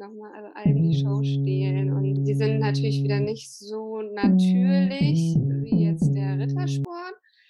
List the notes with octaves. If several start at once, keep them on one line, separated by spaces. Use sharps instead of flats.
C#3
E3
C#3
F#3
C#3
E3
B2
C#3
E3
C#3